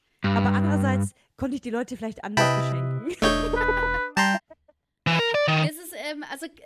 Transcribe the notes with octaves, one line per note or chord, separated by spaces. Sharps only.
G2
C3 E4 B4 D#5 G5 A5 B5
E1 A3 D4 C#5 D#5 G6
B4
G3 G5 A5 A#5 C6
E3
A#4
D5
D#3